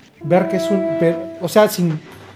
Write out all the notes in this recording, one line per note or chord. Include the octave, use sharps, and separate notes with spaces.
E4